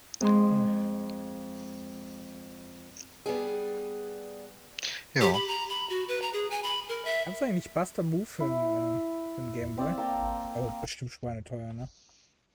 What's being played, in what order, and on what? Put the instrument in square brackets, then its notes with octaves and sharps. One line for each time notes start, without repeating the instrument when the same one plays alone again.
[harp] F2 G#3 C6
[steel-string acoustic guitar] G3 B3 D4 G#4
[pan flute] G4
B5
A#5
B5
F#4
B4
A#5
G#4
G#5
B5
A#4
E5
[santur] E4
C4 D5 F5 E6
A#3 G5 A5 A#5